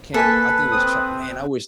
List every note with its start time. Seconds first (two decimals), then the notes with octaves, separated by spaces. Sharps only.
0.14 A#3 A4 B4 G#5 A5 B6
0.72 C4 D#6